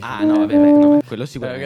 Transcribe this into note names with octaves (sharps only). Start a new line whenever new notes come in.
D#4
D4